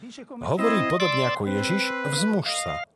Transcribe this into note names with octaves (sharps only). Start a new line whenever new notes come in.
C4 E4 D#5
D5 C6 D6 E6
C4 B4
D#5 F5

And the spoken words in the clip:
Hovorí podobne ako Ježiš, vzmuž sa.